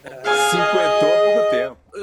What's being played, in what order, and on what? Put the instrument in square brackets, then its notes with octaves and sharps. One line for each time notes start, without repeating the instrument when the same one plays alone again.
[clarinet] G#4 [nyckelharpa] F5 G#5
[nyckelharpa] D#5